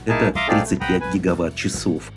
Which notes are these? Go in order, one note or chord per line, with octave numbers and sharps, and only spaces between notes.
A#3 D#4 E4 G#4 G#5 A5
E5 F5 A#5 C6 D6 D#6
C4 D#4 F4 G#4 A4 D5
A3
F#5 G5 A#5 B5 D#6
B4 G#5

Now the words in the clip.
Это 35 5 гигаватт-часов.